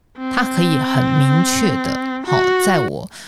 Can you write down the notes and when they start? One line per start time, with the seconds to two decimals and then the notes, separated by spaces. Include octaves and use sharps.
0.18 C4
2.27 F#4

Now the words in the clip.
它可以很明确的，好，在我